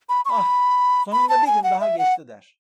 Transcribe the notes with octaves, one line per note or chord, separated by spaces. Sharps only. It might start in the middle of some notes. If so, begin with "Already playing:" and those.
B5
C#6
B5
B5
A5
G#5
F#5
E5
F#5